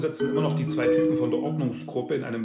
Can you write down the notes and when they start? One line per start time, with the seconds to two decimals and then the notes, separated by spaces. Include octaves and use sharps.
0.20 B3 G#4
0.36 D#3
0.51 D#3
0.68 D#4
0.83 D#4 B4
0.98 D#4
1.15 D#4
1.30 B3
1.46 D#3
1.61 D#3
1.77 D#3
1.93 D#4
2.09 D#3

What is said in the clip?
sitzen immer noch die zwei Typen von der Ordnungsgruppe in einem